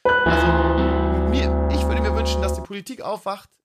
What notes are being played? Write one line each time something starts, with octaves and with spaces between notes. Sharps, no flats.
B4 F#6
D2 A2 E3 F4 C5
G3 C4